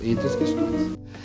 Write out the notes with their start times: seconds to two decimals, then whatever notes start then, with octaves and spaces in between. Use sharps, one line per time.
0.09 F#3
0.17 C#5
0.25 A#3 B4
0.41 A#3 D#4
0.57 A#3 E4
0.72 F#3 D#4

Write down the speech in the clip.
Entre as questões.